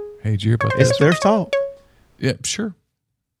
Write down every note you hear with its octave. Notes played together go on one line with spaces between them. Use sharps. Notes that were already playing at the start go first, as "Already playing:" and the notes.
Already playing: G#4
C#5
C5
C5
C#5
C#5
D#5
C#5
C#5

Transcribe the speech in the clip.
"Hey, did you hear about It's this?" there's talk. yeah, sure.